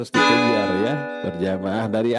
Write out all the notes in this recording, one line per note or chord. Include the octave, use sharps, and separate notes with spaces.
B3 D4 G#4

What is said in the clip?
harus dikejar ya. Berjamaah dari